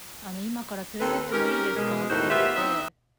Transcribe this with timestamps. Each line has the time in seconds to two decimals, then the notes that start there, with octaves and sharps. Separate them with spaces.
1.00 D#2 C4 A4 B4
1.32 C#4 D#4 G4 A#4
1.76 B2 G#3
2.10 D#2 A2 D#4 F#4 A#4 C5
2.30 B3 F4 G4 B4 E5
2.55 C4 D#4 D#5 E5